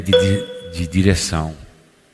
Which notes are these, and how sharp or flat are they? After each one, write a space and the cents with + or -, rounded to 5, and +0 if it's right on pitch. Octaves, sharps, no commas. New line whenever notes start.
B4 +0